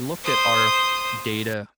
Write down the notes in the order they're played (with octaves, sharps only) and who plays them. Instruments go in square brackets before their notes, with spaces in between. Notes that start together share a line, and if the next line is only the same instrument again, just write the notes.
[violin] C5 D#6